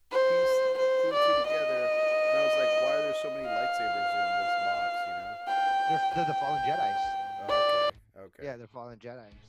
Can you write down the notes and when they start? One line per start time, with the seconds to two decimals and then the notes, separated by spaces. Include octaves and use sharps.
0.12 C5
0.79 C5
1.13 D5
1.47 D#5
3.47 F5
5.48 G5
6.15 G5
7.50 D5